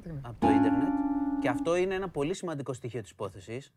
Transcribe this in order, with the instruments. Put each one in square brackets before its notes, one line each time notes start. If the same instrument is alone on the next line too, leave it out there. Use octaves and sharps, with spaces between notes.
[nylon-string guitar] C#4 D4 F4 G#5